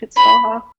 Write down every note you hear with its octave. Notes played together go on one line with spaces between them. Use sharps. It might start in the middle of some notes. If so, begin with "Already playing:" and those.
B5